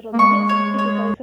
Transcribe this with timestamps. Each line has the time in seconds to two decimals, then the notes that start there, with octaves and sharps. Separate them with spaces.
0.14 A#3
0.19 G#3 C#6
0.49 C#5
0.79 C#5